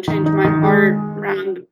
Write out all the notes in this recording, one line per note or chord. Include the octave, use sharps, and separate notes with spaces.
D#3
D#4
D#3
G#3